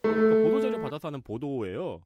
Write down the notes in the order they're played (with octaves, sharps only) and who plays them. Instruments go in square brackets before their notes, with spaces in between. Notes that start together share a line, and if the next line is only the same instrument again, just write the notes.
[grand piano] A3